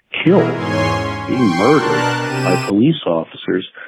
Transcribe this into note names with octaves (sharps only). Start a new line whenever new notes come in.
B2 E3 E4 G#4 A#4
E2 G#2 C#5 G#5 C6
C#4
G5 C6 C#6
B2 D4 A#4 A5 F#6
C3 G4 D#7 E7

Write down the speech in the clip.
killed, being murdered by police officers